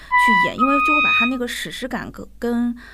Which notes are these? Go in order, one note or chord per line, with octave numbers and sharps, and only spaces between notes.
B5
D#6